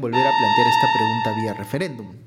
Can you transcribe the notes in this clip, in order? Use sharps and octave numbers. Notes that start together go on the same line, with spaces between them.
A5 A#5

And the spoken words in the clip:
volver a plantear esta pregunta vía referéndum,